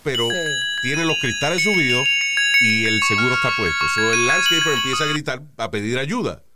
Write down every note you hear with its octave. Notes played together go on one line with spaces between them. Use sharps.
F#7
G#6
G#6
G#6
G#6
D#7
F7
G#6
F7
C#7
C#7
F7
F7
C#7
G#6
C#7
C#7
G#6
C#6
F6
F6
C#6
G#6
C#6
G#6
D#7
G#6
F#7
G#6
F#7
D#6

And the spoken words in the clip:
pero Sí. tiene los cristales subidos y el seguro está puesto. So, el landscaper empieza a gritar, a pedir ayuda.